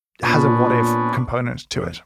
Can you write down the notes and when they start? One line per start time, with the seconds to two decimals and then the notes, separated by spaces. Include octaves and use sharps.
0.23 A#2 B3 C#4 D4